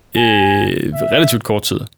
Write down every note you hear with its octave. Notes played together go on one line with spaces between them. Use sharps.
G#5
E5